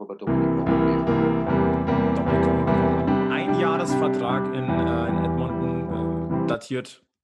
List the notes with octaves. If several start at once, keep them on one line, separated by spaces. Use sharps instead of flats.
C2 C3 E3 A#3
C2 C3 E3 A#3
C2 C3 E3 A#3
E2 C3 G3 A#3
E2 C3 G3 A#3
E2 C3 G3 A#3
E2 C3 G3 A#3
C3 G3 D4 G4
C3 G3 D4 G4
C3 G3 D4 G4
C3 G3 D4 G4
E2 E3 G3
E2 E3 G3
E2 E3 G3
E2 E3 G3
C3 E3 G3 C4